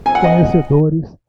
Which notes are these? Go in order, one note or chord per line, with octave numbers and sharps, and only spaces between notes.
G#5
F#5
D#5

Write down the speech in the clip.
conhecedores